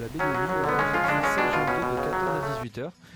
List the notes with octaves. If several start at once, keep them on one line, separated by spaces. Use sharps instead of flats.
F#3 C#4
F#3
F#3
D3 B3
G#3 C#4
F3 F4
C#4
G#3 D4
G#3 C#4
B2 D4
B2 F4
B2 C#4
B2
C#3
F#3
C#3
A3